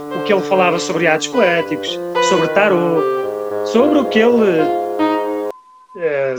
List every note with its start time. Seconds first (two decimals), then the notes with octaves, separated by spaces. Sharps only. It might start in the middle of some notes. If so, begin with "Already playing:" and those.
Already playing: D3
0.11 C5
0.51 C5
1.33 G#2 B4
1.59 G2
1.88 F3
2.14 F3 B4
2.42 D#3
2.69 D3
2.95 C3 G4
3.23 G#2
3.50 G#2
3.77 G2 F4
4.04 G#2
4.31 B2
4.58 G#2 F4
4.99 D#4